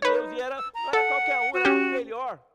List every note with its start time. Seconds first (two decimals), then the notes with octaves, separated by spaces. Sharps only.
0.02 D#4 B4 C#5
0.57 E6
0.75 A#5
0.93 A4 F#5
1.53 F#4
1.65 C#4 G4